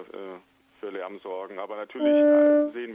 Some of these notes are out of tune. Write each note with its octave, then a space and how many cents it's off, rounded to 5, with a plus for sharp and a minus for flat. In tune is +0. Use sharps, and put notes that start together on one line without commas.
D4 +10